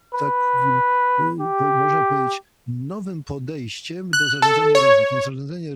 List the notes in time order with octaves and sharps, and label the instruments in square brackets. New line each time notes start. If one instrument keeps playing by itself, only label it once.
[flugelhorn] B4
G4
[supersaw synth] F#6
A4
C#5